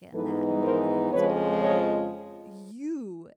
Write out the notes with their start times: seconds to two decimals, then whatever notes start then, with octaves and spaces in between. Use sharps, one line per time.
0.14 G#2 E3 G#3 B3 D#4 A4 B4
0.63 A#4 C5
1.12 F2 C#3 F3 G#3 B4 C#5
1.61 C#5 D#5